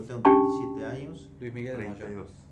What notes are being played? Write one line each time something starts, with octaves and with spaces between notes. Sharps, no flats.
C#4 D4 G4 G5 A5 C#6